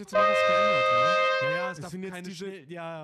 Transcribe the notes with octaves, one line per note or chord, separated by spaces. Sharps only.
C5 D#5